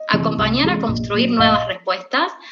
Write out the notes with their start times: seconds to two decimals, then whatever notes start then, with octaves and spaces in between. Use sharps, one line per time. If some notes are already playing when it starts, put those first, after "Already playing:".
Already playing: D#5
0.13 C3 E3 G#3
0.38 C2
0.63 C3 E3 G#3
0.88 A#1
1.14 A#2 F#3
1.39 A#1 D#5 F5